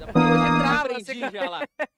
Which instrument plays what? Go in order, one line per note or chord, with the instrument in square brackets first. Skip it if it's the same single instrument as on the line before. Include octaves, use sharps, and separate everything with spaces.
[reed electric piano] E3 B3 D4 [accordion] A#3 D#6